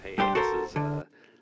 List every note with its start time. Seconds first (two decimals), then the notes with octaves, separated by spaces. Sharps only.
0.18 G2 G3 G4 A#4 C5
0.35 F#4 A4 A#4 C5
0.76 D3